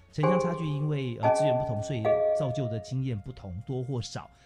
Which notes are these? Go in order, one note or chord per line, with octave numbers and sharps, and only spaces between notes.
D4 G4 G#4 C5 G#5 C6
C#4 G#4 D#5 G#5 A5
G#4 D#5 F5